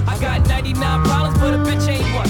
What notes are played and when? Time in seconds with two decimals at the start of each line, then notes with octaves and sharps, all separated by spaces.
0.14 C2
0.74 D#3
1.37 D4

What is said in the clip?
I got 99 problems, but a bitch ain't one.